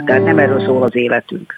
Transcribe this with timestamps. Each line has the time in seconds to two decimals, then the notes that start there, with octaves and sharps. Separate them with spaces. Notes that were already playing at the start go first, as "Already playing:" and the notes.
Already playing: D3
0.09 A2 G3 G4
0.33 A2
0.55 A2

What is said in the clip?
Tehát nem erről szól az életünk.